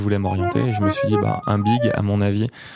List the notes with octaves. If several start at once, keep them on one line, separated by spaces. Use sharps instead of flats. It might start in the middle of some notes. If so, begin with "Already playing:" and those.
G#5
F4
C#4
F#5
D#4
C#5
G#4
F#5
D#6
G#5
D5